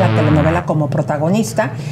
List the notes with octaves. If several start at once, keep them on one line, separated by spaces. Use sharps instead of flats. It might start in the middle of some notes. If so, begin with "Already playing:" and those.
Already playing: A2
F2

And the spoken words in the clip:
la telenovela como protagonista